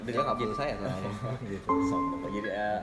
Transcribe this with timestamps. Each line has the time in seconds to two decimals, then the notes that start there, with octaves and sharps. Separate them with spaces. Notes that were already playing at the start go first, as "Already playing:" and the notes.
0.17 D6
1.69 C#4 A4 C6
2.44 G#6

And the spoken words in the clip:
dia nggak follow saya soalnya. Gitu. Sombong. Kok jadi eh,